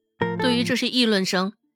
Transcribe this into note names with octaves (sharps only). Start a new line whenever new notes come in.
A2 F3 A#4
A4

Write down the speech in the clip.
对于这些议论声，